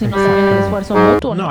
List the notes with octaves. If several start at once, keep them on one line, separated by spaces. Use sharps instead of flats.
G3
G#2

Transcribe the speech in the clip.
sino también al esfuerzo mutuo, No, ¿no?